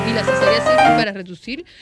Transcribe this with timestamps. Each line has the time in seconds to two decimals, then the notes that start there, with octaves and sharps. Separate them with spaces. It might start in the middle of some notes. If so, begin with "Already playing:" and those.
Already playing: F2 C3 G3
0.27 C5
0.41 C5
0.46 D5
0.66 D#5
0.78 G5
0.85 D#3 A#3 F5